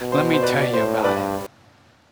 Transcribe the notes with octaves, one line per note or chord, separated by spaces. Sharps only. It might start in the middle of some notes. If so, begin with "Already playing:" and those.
Already playing: B2
C5
C5
B4 D5
D5
A2 C5
G2 B4 D5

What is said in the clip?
Let me tell you about it.